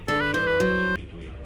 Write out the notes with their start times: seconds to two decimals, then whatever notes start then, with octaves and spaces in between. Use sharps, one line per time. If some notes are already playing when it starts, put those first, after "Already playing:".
0.08 D3 A4
0.21 B4
0.34 E3 C5
0.47 B4
0.59 F#3 C5